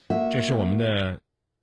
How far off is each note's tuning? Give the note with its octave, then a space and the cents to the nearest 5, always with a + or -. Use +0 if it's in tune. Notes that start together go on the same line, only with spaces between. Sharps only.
A#3 +0 F#4 -20 E5 -10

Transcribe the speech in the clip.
这是我们的